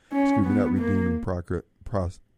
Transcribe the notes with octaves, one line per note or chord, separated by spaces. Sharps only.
C#4
B3
A#3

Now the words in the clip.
Excuse me, not redeeming process.